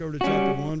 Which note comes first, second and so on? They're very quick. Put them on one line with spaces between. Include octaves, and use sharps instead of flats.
F#4 C#4 G3